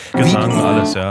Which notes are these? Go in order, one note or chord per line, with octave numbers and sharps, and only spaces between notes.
B1 F2 B2 C4
A3 D4